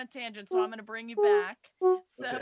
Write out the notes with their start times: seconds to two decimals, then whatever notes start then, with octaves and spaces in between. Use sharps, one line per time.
0.52 F#4
1.18 G#4
1.83 F#4